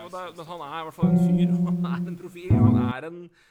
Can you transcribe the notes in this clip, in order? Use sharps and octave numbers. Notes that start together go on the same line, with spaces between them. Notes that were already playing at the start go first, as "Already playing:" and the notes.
F3 F#3
G#2 B2 A3 B3